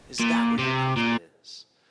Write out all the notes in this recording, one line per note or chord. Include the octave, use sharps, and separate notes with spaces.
A#2
C3
A#2